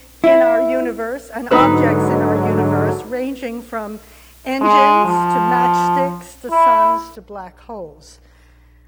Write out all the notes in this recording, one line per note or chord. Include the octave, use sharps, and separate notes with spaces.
E4
G#2 D3 F#3 D#4 B4 E6
G#3
F3
E4